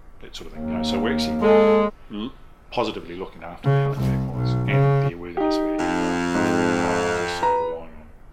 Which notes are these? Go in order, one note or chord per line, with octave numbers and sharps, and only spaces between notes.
D#2 A#3
G#3 A4
C#3
C2
B1
C#3
D#4 G4
F2
G#2
B4 A#5